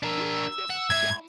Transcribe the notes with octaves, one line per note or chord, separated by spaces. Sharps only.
D4 A#4 E6
F#5
G#2 E5 G#6